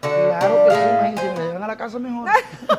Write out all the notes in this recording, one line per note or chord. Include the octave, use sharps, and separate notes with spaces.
D3 F#4 A4
F3 G3 D4
A2 A3 G#4 F5
C5 G#5
B3